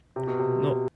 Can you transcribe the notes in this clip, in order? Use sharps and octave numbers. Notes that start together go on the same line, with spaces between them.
C3
B2
C3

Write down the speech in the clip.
の